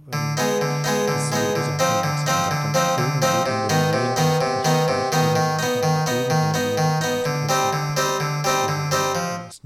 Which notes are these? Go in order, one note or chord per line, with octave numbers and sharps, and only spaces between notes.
D3
G#3 B3 D#4
D3
G#3 B3 D#4
D3
G#3 B3 D#4
D3
F3 C4 D#4
D3
F3 C4 D#4
D3
F3 C4 D#4
D3
F3 C4 D#4
C3
D#3 B3 D#4
C3
D#3 B3 D#4
C3
D#3 B3 D#4
C3
D#3 B3 D#4
D#3
B3 D#4
D#3
B3 D#4
D#3
B3 D#4
D#3
B3 D#4
D3
G3 C4 D#4
D3
G3 C4 D#4
D3
G3 C4 D#4
D3
G3 C4 D#4
F3